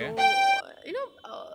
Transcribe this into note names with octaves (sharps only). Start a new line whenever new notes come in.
G5